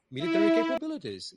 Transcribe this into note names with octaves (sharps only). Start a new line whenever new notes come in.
E4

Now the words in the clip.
military capabilities.